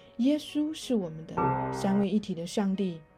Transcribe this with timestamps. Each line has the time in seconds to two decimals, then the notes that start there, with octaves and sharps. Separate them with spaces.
1.37 C2 C3 G#4 B4 A5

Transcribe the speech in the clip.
耶稣是我们的，三位一体的上帝